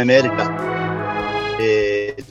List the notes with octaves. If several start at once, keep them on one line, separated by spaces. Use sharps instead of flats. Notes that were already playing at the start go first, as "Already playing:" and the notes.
G#2 E3 E4 E5
F#4 F#5
G#4 G#5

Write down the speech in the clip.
America. Ed